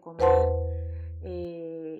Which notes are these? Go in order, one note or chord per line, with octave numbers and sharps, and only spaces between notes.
E2 B4 C5 F#5 A5 C6